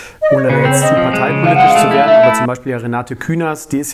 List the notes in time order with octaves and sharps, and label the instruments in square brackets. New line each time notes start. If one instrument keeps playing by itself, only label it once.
[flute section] D#5
D5
C#5
C5
[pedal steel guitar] C#3 [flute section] B4
[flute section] C5
[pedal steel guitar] C4
[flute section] C#5
[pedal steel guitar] C4 [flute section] D#5
[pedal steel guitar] F3
G#3
C#3
[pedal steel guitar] F3 [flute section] F5
[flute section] F#5
[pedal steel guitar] G#3
[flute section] F5
[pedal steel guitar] A3
[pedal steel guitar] E4 [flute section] F5
[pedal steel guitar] A3 [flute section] E5
[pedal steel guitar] E4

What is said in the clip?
ohne da jetzt zu parteipolitisch zu werden, aber zum Beispiel ja Renate Künast, die ist